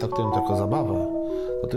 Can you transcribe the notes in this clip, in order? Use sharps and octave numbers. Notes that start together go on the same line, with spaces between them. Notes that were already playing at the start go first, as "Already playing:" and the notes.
Already playing: F#4
C#5 A5 C#6
B5
E4 F#5 A5
E4 D#5
E4 D#5
E4 D#5
E5
E4 D#5
F#4
B4